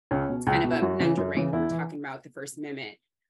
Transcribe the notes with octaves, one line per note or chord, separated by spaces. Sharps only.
C#2 C#4
B2
C#2
B2
E4
F#2 F#4
C#3 E3
F#2
C#3 E3
E2 E4
E3